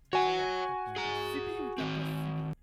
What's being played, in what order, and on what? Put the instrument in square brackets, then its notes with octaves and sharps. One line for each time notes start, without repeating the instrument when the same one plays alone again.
[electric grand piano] F#4 G#5 [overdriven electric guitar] C#5 F#5
[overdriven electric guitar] G#4 A#5
D#3 C4